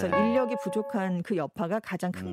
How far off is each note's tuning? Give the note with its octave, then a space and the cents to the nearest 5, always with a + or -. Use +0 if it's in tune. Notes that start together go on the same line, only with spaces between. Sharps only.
C#5 +0 A5 -40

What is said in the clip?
그래서 인력이 부족한 그 여파가 가장 큰 음.